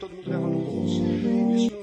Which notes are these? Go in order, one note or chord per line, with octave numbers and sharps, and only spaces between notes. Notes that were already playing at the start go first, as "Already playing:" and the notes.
C3 E3 G3
G2 F3 A#3
G3 A#3